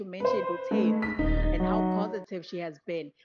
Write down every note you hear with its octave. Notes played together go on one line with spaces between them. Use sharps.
B4 C5
G#3 A3 B4
B6
D#1 D#4
F#3